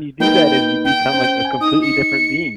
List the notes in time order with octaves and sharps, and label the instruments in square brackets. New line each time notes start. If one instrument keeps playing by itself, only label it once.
[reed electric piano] A#3 D#4 B4 [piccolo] G5
[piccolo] G5
[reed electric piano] C#4 C5 G6
G#5
[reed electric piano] D#4 [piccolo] D#6
[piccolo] C#7